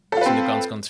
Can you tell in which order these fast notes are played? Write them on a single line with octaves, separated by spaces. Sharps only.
A4 F4 B4 C4